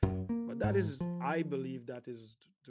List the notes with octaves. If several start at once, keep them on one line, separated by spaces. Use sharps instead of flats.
F#2
A#3
G#2
F3